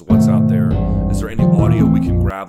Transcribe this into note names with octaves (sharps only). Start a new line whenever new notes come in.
G#2 B2 D#3 A3
G#1 E2 G2
D#3 F3 G3
D#2 A#2 D#3 E3
D1 E3 A3 C4
A#1 F2